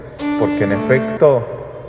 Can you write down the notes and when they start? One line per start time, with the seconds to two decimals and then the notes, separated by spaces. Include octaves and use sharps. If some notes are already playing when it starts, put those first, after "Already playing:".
0.20 D4
0.69 A3